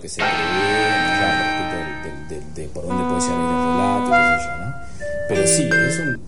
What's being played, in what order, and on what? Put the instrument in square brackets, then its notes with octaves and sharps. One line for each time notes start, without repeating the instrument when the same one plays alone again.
[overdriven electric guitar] D#4 A4 [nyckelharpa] G5
[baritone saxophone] B3
[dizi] F5
[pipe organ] D5
[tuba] E3 [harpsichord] D4 G4
[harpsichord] A4 C5 [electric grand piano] G6